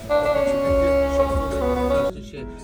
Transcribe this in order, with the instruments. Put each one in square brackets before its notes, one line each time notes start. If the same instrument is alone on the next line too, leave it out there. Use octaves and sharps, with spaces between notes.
[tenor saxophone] D4
D4
C#4
C#4
B3
B3
C#4